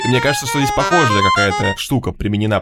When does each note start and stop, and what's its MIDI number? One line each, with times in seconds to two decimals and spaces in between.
0.01 0.12 81
0.13 0.23 70
0.26 0.39 80
0.47 0.58 70
0.61 0.75 68
0.79 0.88 55
0.91 1.05 63
1.10 1.21 72
1.21 1.32 84
1.36 1.45 77
1.50 1.63 68
1.63 1.71 82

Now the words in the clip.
И мне кажется, что здесь похожая какая-то штука применена.